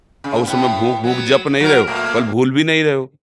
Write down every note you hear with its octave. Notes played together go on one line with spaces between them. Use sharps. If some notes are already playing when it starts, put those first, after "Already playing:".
C#3
A2 B3
F#3 B3
F#3 F4 A#4
A#2 A3 A#3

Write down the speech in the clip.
और उस समय भूख भूख जप नहीं रहे हो पल भूल भी नहीं रहे हो,